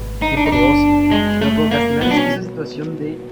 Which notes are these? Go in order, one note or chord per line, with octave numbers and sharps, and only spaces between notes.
D#4
D4
D#4
D4
G#3
A3
A#3
B3
D4
C#4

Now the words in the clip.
tu tiempo de ocio. Pero procrastinar es esa situación de